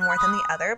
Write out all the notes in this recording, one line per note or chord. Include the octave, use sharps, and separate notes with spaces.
F#6
B5
D#6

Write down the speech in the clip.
more than the other,